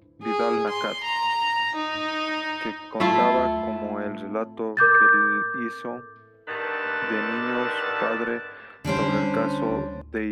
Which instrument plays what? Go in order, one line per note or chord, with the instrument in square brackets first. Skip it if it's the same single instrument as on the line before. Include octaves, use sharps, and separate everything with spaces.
[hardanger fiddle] G#4
C6
A#5
D#4
[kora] A3 E4 F4
[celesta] A#4 D6 G6 A6
[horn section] G2 D3 D#3 B4 A5
[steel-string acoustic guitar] D3 G3 C#4 C5